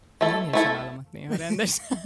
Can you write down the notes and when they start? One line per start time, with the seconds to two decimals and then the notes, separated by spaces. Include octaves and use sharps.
0.21 A3 E4 A4
0.53 A3 E4 A4